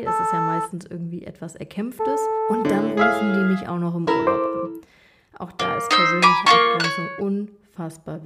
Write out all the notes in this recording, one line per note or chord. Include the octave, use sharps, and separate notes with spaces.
A4
A4
A2 D3
G#4 E5 F5
E4 A4 A#4
C5 D6
A#3
D#4 C5 E6
G#5 A#5 B5 D6
A#3 D#4 F4 C#6
C#5 F#6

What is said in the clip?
Es ist ja meistens irgendwie etwas Erkämpftes. Und dann rufen die mich auch noch im Urlaub an. Auch da ist persönliche Abgrenzung unfassbar